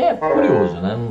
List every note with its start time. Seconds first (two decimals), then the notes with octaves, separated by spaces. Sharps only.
0.22 D#3
0.29 C#3
0.36 F2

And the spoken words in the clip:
é curioso, né? Não,